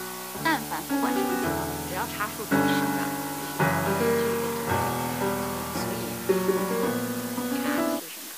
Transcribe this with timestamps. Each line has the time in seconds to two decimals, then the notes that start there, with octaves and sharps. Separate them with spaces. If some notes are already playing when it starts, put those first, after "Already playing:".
Already playing: B1 B2 F#4
0.35 D2 D3
0.90 C#4
1.03 B3
1.16 G4
1.29 F#4
1.43 E1 E2 D3 E4
2.51 G1 G2 D3 C#4
3.59 F#1 F#2 C#3 E3
3.86 G3
4.00 A#3
4.67 E1 E2 B2
5.21 G3
5.75 B1 A#2
6.29 F#3
6.48 F#3
6.56 G3
6.70 A#3
6.83 A#1 A#2 B3
7.37 B3
7.50 C#4
7.65 D4
7.78 E4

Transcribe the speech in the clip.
但凡不管什么地方，只要茶树生长，必须具备这这几个条件。所以陆羽说，茶是什么？